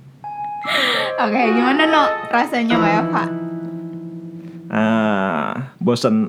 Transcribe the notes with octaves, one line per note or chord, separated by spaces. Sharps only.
G#5
D6 E6 C7
C5 C#5 D#5
A#3 F4 F#4 G#4 G#5
A4 D#5
E3 F3 D#4 E4 F#6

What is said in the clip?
Oke gimana no rasanya WFH? Ah, bosen.